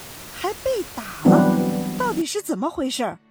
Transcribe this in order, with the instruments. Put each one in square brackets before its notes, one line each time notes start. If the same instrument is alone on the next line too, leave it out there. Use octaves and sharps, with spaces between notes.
[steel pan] E3 F#3 G3 B3 C4 D4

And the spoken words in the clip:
还被打了，到底是怎么回事？